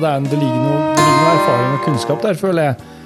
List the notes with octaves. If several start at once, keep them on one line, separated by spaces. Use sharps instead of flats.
D#4
F4
G3
A#2